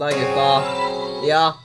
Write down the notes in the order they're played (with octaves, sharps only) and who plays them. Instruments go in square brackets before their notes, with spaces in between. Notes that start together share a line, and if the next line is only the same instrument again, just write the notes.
[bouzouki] F#3 C4 C#4 G#4